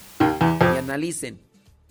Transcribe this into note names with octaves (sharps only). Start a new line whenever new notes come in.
D#2 D#3
E2 E3
F2 F3